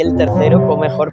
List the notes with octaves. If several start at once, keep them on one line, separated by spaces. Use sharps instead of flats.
F2
A#2
G#2
F#3
C3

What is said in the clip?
el tercero con mejor